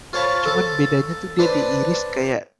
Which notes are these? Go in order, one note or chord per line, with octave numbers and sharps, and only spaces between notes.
F4 C5 C#5 A5 B5
A4 A5
D4 B4 C5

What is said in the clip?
cuman bedanya tuh dia diiris kayak